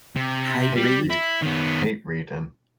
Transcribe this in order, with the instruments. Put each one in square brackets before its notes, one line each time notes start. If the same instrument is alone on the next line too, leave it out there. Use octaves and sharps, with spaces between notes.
[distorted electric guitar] C3
G3
E4
D#3 B3